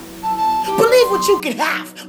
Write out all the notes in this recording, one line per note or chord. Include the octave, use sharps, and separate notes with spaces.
A5
A5
G4
D5
C6